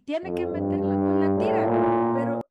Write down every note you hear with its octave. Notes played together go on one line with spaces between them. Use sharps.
F2
G2
G2
A2
A#2